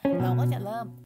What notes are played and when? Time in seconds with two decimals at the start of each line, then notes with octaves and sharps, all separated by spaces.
0.05 C#4
0.12 F3
0.20 B2